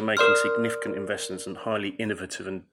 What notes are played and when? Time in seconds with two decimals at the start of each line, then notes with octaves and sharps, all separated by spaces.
0.17 A#4 D5 C6 F6